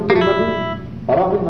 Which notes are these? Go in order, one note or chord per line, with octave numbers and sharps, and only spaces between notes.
A#3
A3
E4